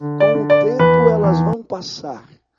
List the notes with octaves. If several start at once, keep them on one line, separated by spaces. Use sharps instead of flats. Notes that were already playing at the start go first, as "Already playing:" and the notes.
Already playing: D3
D5
D3
D5
E2 B4
E2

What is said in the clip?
com o tempo elas vão passar.